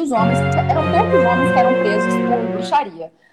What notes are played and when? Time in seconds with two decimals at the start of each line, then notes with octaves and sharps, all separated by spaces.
0.15 F#2 C#3 F#3 F5
0.77 F#2 F3 D#5
1.09 C5
1.41 A#2 F#3
2.03 A#2 F#3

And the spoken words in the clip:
os homens, porque eram poucos homens que eram presos por bruxaria,